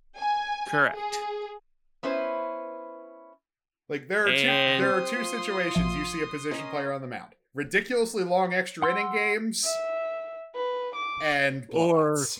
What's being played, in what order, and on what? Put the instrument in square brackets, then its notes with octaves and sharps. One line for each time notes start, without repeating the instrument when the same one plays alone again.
[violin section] G#5
G#4
[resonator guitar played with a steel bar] B3 C#4 E4 B4 C5
[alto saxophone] G5 [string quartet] C6 D#6
[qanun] C4 [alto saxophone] G4
[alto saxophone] F4
[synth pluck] A1 F3 E5
[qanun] C#4 A#4 [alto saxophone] D#5
[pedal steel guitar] F#5 C6 E6
[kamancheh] E5
B4
D6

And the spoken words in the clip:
Correct. Like there are and... two there are two situations you see a position player on the mound. Ridiculously long extra inning games and blowouts.